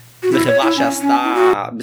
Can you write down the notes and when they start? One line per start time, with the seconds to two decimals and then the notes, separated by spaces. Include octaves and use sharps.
0.23 F#4
0.33 E4
0.47 C#5
0.62 E4
0.77 C#4
1.01 C#4
1.24 E4
1.35 F#4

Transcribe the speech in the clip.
זה חברה שעשתה